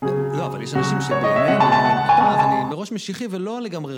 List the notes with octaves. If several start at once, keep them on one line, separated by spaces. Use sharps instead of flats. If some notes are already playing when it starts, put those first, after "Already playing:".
C#3 F#3 G#4
C#3 F#3 F#4
C#5
D#5
E5
C#3 G#3 F#5
A5
A5
F#5
F#5
G#5
C#3 G#3 A5
A5